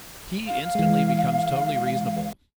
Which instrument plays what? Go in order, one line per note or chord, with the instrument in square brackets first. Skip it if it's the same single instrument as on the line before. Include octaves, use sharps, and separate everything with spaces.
[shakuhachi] F5
[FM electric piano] E3 G#3